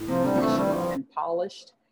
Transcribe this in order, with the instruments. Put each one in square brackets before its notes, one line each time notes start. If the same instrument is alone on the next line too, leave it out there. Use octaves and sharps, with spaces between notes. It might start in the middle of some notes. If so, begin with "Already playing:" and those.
Already playing: [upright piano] A2
[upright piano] C3 [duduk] F3
[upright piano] D3 [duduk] G3
[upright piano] F3
[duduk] A3
[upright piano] E3
[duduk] G3
F3